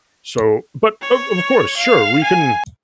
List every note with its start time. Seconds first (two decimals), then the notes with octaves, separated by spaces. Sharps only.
1.02 C#5
1.77 F5
2.24 G#5